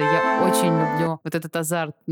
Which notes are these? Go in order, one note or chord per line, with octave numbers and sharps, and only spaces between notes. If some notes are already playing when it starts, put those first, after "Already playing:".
Already playing: A4 C5
A3 C4 E4
B3 D4 A4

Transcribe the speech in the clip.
Я очень люблю вот этот азарт,